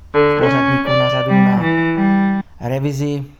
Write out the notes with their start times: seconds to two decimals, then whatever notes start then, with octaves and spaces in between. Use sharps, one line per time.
0.14 D3
0.43 C#4
0.88 D5
1.27 G3
1.60 E3
1.94 G3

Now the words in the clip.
v pořadníku na řadu na revizi.